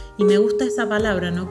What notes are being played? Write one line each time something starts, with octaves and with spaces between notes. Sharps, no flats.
G#4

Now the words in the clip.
Y me gusta esa palabra, ¿no?